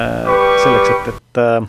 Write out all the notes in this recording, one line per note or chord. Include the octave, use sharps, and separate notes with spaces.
G3 G4 B4 C#6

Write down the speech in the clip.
selleks, et, et,